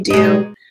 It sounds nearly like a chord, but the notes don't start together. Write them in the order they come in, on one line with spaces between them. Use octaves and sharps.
D#4 G#3 B2